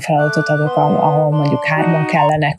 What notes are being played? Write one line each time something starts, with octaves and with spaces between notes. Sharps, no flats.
A3 D6 F#6
B3 C6
D4 C6
D#4 F#4 D#5
A#5 C6 C#6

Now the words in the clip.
feladatot adok, ahol mondjuk hárman kellenek